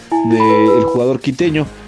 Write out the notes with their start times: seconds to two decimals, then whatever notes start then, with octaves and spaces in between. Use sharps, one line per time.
0.12 E4 G#5
0.30 E4
0.40 B5
0.49 B4
0.68 B4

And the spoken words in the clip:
del jugador quiteño